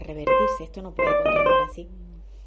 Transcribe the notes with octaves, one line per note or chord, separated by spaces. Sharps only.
C5
C5
D5
D#5
D5
C5